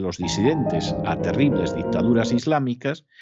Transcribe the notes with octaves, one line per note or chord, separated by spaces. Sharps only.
A1 G#5 A#5
G5 A5
G2 D#3 G#3
D#5 F5
A1 C5 D5
G2 D#3 G#3 B4 C#5
B1 A#4 C5
A#2 F3 A#4 C5
B4 C#5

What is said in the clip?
los disidentes a terribles dictaduras islámicas,